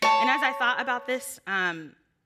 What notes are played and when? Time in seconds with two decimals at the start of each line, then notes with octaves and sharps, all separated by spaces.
0.02 C#5 A5